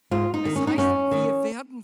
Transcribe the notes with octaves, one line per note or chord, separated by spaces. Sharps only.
G#2 F4
D#4
D#3
C#4
D#4
F#2 C#4
D#3